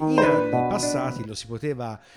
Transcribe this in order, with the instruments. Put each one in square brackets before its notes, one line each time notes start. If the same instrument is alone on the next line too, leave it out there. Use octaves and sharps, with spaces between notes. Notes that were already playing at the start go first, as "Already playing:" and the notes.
Already playing: [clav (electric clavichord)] D#3
[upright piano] C5
[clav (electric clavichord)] D4 [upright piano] B4
[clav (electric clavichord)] B2
D4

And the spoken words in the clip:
In anni passati lo si poteva